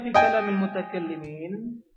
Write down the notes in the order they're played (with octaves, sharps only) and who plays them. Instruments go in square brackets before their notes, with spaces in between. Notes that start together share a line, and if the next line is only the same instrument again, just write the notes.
[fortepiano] D#5 G5 G#5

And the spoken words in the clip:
fi kalam al-mutakallimin